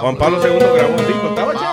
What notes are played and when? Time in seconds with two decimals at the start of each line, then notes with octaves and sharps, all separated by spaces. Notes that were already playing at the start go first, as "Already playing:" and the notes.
0.23 F3
0.42 B3
0.60 B3
0.79 A#3
0.98 G#3
1.36 A#3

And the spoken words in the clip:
Juan Pablo II grabó un disco, estaba Papa.